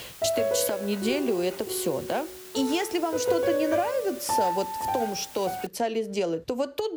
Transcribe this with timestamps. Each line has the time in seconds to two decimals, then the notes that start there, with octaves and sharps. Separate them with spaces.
0.22 E5
0.37 C#5
0.51 B4
1.02 F#4
1.09 G4
1.67 F#4
2.55 A4
3.13 B4
3.27 B4
3.43 C#5
3.71 D5
4.29 A5
4.81 A5
4.88 G5
5.47 F#5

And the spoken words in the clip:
четыре часа в неделю, это все, да. И если вам что-то не нравится вот в том, что специалист делает, то вот тут